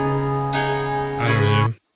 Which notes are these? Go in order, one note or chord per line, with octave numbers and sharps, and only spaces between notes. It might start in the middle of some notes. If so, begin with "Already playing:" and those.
Already playing: C#3 B3 D#4 G#4
B3 D#4 G#4
C#3 C#4 G#4 B4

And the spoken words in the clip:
I don't know